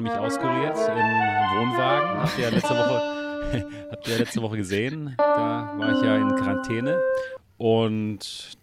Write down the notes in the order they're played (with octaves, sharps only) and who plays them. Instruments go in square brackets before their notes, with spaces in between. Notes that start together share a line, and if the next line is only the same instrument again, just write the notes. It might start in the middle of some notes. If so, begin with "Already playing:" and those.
[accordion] A#3
C#4
E4
D#3
A3
A5
F#5
C6
F4
D5
G#2
[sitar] D4
[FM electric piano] D4
[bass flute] C4 [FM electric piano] F#6
[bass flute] C5